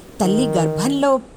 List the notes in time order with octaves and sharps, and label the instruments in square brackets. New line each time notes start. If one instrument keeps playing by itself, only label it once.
[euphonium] D#3